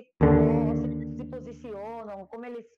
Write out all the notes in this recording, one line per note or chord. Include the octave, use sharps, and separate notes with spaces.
D#2 D3